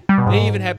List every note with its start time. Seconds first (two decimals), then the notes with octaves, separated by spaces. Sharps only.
0.09 G3
0.18 B2
0.27 G#2